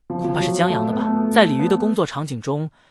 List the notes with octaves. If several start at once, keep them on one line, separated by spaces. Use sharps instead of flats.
F3
F3
F#3
A3
B3
A3
B3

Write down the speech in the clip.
恐怕是江阳的吧？在鲤鱼的工作场景中，